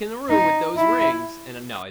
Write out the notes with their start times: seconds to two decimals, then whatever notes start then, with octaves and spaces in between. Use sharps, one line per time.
0.29 D#4
0.76 E4